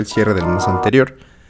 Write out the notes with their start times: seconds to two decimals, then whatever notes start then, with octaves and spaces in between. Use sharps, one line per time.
0.11 F5 B5
0.40 D4 D#4 F4
0.59 A#3 B3 F#4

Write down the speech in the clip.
el cierre del mes anterior,